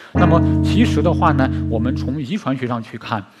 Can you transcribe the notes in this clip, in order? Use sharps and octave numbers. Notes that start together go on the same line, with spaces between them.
F2 C#3 A3 D#4